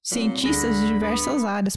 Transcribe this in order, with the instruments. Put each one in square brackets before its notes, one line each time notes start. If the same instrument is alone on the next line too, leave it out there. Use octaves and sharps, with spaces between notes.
[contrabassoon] C2 [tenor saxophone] A#2 [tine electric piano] F#3
[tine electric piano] D2 G#4 A#6 [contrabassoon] G2 [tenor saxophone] D3 [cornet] B5
[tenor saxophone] B3